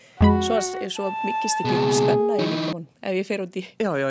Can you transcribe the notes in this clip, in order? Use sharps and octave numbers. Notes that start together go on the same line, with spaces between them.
F2 G#3 F#4 B5
A5
C#2 B2 G#4
E3 D#4